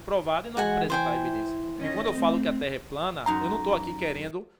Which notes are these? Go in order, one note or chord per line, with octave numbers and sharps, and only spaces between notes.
E3 G#3 F#4 F#5 G#5
E4 C5 G5 G#5
D#3 C#4 D#5
A3 C4
F#2 D#4 A#5 C6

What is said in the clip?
provada e não apresentar a evidência. Porque quando eu falo que a Terra é plana, eu não estou aqui querendo